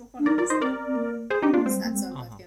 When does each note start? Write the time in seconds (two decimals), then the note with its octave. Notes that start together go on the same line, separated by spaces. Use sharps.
0.19 D4
0.26 D#4 A#4 D5
0.38 F4 A#4 D5
0.50 D#4 C5 D#5
0.61 C4 A#4 D5
0.86 C4
0.96 A#3
1.30 G#4 C5
1.42 D4 D#4 G4
1.50 C4
1.54 D4 F4
1.58 A#3
1.65 G#3 C4
1.74 G3
1.83 A#3
1.92 G#3